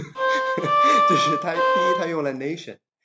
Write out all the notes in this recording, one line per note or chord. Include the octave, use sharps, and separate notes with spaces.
C5
D5
C5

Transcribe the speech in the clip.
就是它第一它用了 nation。